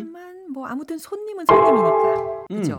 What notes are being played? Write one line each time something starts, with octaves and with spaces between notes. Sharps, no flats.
G4 A4 E5 G#5 C6